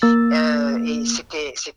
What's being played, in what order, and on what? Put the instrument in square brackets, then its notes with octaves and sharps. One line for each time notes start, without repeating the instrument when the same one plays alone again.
[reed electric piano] A#3 E6 A6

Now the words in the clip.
Euh, et c'était